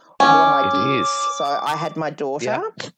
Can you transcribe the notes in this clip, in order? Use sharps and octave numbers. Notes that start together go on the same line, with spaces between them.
C#4 D6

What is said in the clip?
what I It did. is. So I had my daughter Yeah.